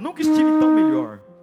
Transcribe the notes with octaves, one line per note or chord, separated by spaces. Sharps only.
D#4